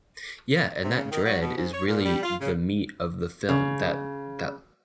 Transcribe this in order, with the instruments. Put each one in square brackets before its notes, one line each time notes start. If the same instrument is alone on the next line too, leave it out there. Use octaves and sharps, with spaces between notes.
[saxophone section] C3
C#3
D#3
F#3
B2
G#2
C#5
A#2
G3
F4
C#3
[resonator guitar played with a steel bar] C#3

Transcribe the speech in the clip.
Yeah, and that dread is really the meat of the film. That that